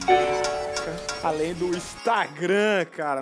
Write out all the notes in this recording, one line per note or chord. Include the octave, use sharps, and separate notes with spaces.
F#4 A4 D5 F#5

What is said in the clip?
Caraca. Além do Instagram, cara.